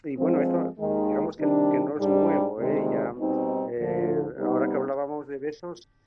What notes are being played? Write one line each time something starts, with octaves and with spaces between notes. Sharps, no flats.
G2 F3 G#3 C4
D#2 D#3 G#3
C3 D#3 G3 D4
G#2 G3 D4
D2 C3 D#3 G#3
B2 G3 C4 D#4
D2 D3 F3
C3 G3 B3 D#4